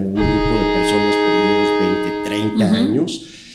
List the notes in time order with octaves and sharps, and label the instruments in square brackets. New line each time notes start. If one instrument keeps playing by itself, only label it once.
[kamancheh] D#4 G#4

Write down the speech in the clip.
un grupo de personas por 10, 20, 30 años,